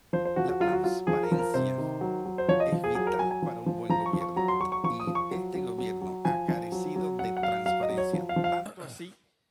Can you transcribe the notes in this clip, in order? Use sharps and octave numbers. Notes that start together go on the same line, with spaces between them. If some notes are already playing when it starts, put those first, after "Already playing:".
F3 C5
C5
F3 F#4
F#4
F#3 F4
F#4
F#3 F4
F3 G#4
A#4
F3
A#4
C3 C5
D#3
F#3
F#3
C5
F3 C#5
D#5
F3
G#4
F#3 G#4
A#4
F#3 G#5
G#5
F3
F3
F3 A#5
C#6
F3
C#6
F#3 A#5
C6
F#3 C#6
C#6
F3 C#6
D#6
F3
C#6
F#3
F#3
F#3
F#3
F3 G#5
F3
F#3
F#3
F#3 F#5
F#5
F#3 F5
F#3 F5
D#5
F#3
C#5
F3
F5
F3
F5